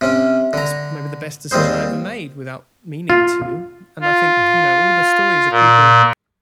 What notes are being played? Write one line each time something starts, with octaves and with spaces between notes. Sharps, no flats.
C3 C#4
D3 A#5
D#2 G3 C4 G#4 C5
F4
F4
A#2